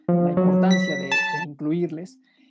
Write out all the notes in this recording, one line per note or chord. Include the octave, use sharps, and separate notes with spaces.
F3
F#3
B6
A5